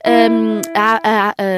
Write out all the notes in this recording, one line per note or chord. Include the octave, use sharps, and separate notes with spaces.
E4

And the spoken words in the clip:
hum, a, a- a-